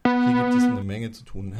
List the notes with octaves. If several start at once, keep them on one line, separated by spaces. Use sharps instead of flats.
B3